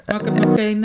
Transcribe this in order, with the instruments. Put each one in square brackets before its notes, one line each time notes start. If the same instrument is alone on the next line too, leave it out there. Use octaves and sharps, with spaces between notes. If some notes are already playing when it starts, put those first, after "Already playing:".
[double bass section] D#3 F#3 B3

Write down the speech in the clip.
Maar ik heb nog geen...